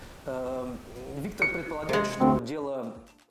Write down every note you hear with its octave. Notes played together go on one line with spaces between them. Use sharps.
C#7
C3 G#3
D2 C4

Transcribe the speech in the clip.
Э, Виктор предполагает, что дело